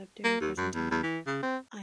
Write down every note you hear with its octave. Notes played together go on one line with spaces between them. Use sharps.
A#3
D#2
F#2
E2
E2
E3
C#3
C4